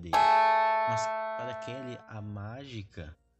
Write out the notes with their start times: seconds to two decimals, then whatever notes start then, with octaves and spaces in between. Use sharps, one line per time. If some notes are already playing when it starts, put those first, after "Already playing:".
0.13 A3 G#4